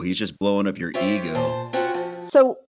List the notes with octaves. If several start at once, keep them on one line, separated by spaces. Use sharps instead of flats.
F4 G4 C5 C#5 E5
A#2 C5 A5
C4 C#4 F4 F#4 C5
F3